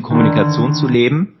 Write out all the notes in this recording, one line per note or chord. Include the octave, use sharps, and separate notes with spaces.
D3 D#3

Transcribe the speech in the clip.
Kommunikation zu leben.